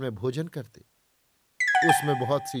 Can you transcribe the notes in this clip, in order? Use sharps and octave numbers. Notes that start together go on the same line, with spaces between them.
B6
G#6
F#5
A6
G5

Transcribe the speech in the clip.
में भोजन करते। उसमें बहुत सी